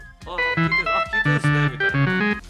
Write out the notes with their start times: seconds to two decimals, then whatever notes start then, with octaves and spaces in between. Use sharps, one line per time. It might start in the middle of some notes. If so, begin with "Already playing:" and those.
0.38 B4
0.57 E3
0.72 C6
0.86 E5
1.13 A5
1.25 D3
1.44 D3
1.80 G4
1.94 C#3
2.07 F#3
2.20 G#3